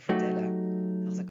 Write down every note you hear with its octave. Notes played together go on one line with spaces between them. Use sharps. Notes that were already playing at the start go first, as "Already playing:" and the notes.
F#3 A3 D#4 F#4 G4